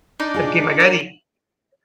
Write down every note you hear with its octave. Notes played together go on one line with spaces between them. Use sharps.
D4 D#4
F4 G#4
A#4